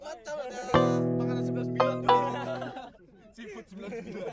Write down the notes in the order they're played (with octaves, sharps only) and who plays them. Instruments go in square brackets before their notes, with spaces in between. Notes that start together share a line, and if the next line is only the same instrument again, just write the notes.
[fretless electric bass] B2 E3 [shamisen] C5 D5
[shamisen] C5 D#5
E4 G4 B4